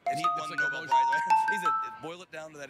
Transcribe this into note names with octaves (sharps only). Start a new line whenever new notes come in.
F5
D#6
F#6
A#5
G6
A5
G6
E6